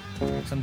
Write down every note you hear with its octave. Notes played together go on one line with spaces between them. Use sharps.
C#2 C#3